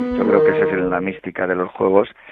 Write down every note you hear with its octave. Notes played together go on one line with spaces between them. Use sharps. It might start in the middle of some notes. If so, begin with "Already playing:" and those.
Already playing: B3
D#3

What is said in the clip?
Yo creo que esa es la mística de los Juegos.